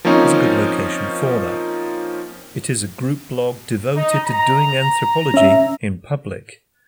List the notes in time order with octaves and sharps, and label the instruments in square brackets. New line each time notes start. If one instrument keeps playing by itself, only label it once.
[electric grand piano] F3 A#3 C4 C#4 D#4
[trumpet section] D#4
A#5
[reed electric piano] C#4 E5